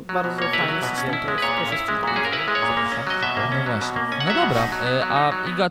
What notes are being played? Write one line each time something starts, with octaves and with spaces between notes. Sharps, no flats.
F#3
B2
A#3 C#5
E4 B4
F#3
B2
C#4
E4
G#3
B4
A#2 C#5
C#4
E4
G#3
A#2 F#4
C#4 G#4
A#4
E4 B4
G#3
C#5
A#2
A#3
C#4
F#3 D#5
B2 E5
A#3
C#4
F#3
B2
A#3
C#4 G#5
F#5
F#3 E5
B2 F#5
D#4
F#3
B3
F#3
D#4
F#3
B3